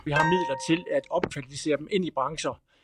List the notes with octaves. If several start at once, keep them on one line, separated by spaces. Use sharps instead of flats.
C5 A#5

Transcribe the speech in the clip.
Vi har midler til at opkvalificere dem ind i brancher,